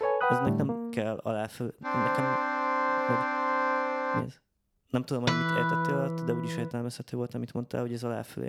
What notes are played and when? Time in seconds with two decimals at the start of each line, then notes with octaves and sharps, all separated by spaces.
0.01 A4 B4 C#5 G#5
0.21 B4 F#5 G5 B5 D#6 F#6
0.47 A2 D3 G3 A3
0.69 A#3
1.84 C4 D4 C5
5.27 E3 B4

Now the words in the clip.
eznek nem kell aláföl, nekem, vagy mi ez? Nem tudom, hogy mit értettél alatt, de úgyis értelmezhető volt, amit mondtál, hogy ez aláfölé